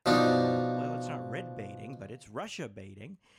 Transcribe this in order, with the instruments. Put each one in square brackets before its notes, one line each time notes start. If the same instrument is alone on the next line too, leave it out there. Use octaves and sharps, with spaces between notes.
[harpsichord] B2 F3 D4 D#4